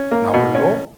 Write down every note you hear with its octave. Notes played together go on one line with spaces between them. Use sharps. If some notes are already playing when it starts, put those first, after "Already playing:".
Already playing: C#4
A#3
B2
C#4